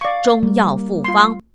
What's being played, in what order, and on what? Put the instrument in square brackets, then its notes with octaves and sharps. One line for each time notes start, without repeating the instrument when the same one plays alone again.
[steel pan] D5 C#6 [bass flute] F5
[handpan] G3 [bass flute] A#3
[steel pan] F4 C6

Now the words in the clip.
中药复方。